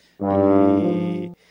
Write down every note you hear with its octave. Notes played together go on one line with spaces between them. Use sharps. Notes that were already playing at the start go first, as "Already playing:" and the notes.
G2
F3